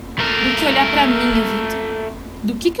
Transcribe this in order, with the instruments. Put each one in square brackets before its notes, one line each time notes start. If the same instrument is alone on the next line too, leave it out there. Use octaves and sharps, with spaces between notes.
[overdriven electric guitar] A3 A#4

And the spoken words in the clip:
do que olhar para minha vida? Do que que